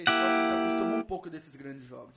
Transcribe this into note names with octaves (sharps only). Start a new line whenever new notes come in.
A#3 E4 G4 F#5